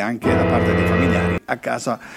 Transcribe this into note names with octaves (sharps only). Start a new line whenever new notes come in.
G#1 F2 G#2 G#3 B3 E4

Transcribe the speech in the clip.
anche da parte dei familiari a casa